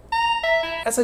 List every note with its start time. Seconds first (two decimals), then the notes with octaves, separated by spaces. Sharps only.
0.12 A#5
0.43 E5
0.63 E4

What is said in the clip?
essa